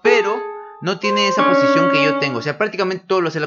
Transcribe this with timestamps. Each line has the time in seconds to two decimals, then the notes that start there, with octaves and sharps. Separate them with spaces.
0.05 G#4 A4
1.04 C5
1.38 C#4 D4 C#5